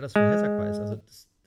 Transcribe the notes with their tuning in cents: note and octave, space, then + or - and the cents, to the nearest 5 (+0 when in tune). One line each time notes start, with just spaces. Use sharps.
G#3 +0